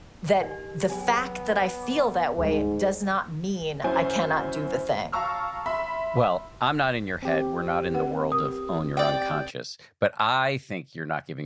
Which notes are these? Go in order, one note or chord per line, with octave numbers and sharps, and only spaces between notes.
D3 G4 A#4 G#5
F#3 B3 G#4 C#5 G#5
D6
D2 G#2 G3
F#2 C#4 E4 C5 G#5
F5 A5 A#5 C#6 E6 F6
E5 B5 C6
C4 G4
B4 F#5
A#4 D#6
D5 G5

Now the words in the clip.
that the fact that I feel that way does not mean I cannot do the thing. Well, I'm not in your head. We're not in the world of own your unconscious, but I think you're not giving